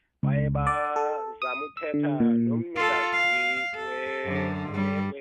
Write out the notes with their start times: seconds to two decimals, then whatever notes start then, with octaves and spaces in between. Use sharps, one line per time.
0.23 C#2
0.67 D5
0.96 A4
1.42 D#6
1.77 E6
1.94 D3
2.20 A#2
2.76 F4 A4
3.13 F5
3.75 A4
4.25 F#2 D3
4.70 G2 G3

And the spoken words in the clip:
baye bazama uthetha nomnikazi